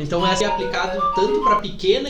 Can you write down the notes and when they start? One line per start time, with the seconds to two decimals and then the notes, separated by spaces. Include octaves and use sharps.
0.19 B5
0.33 C#5
0.45 A#5
0.58 B4
0.71 F#5
0.85 C#5
0.98 D6
1.12 A#5
1.25 G#4
1.41 C6